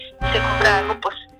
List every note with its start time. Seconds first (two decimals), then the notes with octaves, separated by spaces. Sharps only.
0.21 A#1 D#2 C4 C#5 G5
0.60 G#4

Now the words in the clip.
y se compra algo, pues